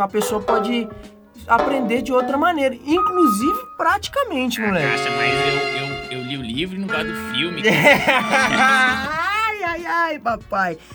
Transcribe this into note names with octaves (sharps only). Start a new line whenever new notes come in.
B4
G#3 G4 E5
D3 D#3 F#4
B3
D#6
C#3 F#4 G#4 F5
A3 F6 G#6
A3 D6
F6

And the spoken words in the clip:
A pessoa pode aprender de outra maneira. Inclusive, praticamente, Ah, moleque. Caixa, mas eu, eu, eu li o livro e não gosto do filme. ai, ai, ai, papai.